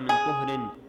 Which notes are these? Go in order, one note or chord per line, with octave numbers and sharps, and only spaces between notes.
G#4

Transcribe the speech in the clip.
من طهر